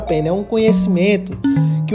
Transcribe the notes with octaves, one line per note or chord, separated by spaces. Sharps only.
F5
F#3
C#4
D#3